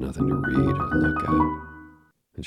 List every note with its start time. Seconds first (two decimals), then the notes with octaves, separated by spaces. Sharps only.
0.20 F#1 F#2 C#3 F#3 D#6
0.31 D#6
0.44 F#6
0.55 F#1 F#2 C#3 F#3 D#6
0.67 C#6
0.80 D#6
0.91 D#2 D#3 B3 F#6
1.04 F#6
1.16 D#6
1.28 D#2 D#3 B3 C#6
1.40 B5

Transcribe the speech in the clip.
nothing to read or look at, and